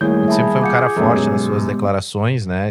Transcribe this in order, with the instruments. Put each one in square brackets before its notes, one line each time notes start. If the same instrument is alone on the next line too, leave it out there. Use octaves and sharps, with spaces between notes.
[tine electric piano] D#3 G3 A#3 [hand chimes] A3 E4 C#5 [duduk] G#4 [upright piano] G6
[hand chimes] E5 A5 B5
[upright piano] F4 F#5 [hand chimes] D6 G6 C#7
[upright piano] F#2 B2 F#3 [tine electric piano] A3 B3 A4
[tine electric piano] G#3 B3 G4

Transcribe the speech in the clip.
E tu sempre foi um cara forte nas suas declarações, né?